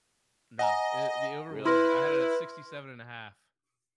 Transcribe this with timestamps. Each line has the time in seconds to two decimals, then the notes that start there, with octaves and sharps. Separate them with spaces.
0.59 D#5 F#5 G#5 A#5
1.65 E4 B4 C6 F6 A#6